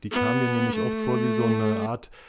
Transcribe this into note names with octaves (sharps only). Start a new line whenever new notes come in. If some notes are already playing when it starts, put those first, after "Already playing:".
B3
A3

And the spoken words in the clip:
Die kam mir nämlich oft vor wie so eine Art